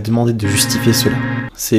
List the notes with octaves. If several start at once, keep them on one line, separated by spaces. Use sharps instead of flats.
A#2 C#3 C4 G#5 A#5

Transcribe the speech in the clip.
demandé de justifier cela. C'est